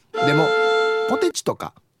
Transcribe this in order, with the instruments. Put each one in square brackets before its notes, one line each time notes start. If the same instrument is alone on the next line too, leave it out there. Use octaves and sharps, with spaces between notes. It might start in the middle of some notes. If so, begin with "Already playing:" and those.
[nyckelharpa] A4 F5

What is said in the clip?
でもポテチとか